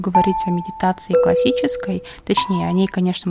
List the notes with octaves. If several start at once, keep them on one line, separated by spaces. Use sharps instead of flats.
A5
B4
B5